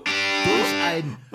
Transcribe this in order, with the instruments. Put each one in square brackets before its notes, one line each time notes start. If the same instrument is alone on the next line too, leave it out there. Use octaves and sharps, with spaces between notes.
[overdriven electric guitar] D4 G4